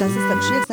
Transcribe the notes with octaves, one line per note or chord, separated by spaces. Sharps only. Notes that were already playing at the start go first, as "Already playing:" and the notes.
Already playing: G3
B4